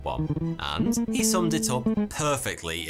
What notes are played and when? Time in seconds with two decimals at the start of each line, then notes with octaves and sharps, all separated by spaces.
0.18 D#3
0.29 D3
0.36 D#3
0.41 E3
0.79 A3
0.86 A#3
0.97 A#3
1.08 A3
1.19 A3
1.86 A3
1.97 G#3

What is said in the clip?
one, and he summed it up perfectly